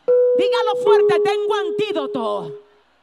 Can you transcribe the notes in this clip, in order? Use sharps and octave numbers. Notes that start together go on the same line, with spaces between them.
B4
G#4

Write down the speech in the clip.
Dígalo fuerte, tengo antídoto.